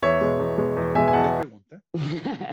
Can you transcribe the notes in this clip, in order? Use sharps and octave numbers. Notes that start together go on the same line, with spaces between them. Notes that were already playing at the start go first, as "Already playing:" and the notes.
E2 C#5 E5
B2 G#3
E2
B2 G#3
E2
B2 G#3 E5 G#5
G#5
E2 F#5 A5